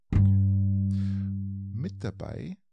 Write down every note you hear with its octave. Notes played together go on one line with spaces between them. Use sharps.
G2 G3